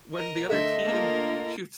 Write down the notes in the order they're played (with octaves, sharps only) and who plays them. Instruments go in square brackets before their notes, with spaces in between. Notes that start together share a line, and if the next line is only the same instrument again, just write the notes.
[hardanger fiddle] A#4 D#5
[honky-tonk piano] D3 A3 [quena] D#5 [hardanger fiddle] E5 C6
[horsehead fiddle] A#3 F4 [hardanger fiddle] A4 A#4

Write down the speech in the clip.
when the other team shoots